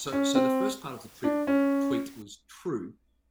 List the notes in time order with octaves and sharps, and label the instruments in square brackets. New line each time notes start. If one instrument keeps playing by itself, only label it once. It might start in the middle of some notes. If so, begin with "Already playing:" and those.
[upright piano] C#4
C4
D4
C#4